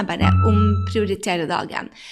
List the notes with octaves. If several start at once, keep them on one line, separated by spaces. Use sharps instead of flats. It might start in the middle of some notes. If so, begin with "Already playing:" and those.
F#2 E6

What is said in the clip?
Jeg bare omprioriterer dagen.